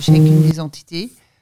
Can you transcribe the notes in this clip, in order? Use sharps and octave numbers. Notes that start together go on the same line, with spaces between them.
D#3